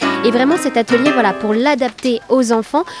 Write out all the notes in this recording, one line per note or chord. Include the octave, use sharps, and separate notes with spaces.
A2 G3 C#4 E4 F#4 D#5
C4 D#4
B2 G#3 A#3 C4 A#4
C4 G4 G#4 D5 E5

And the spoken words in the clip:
Et vraiment cet atelier, voilà, pour l'adapter aux enfants,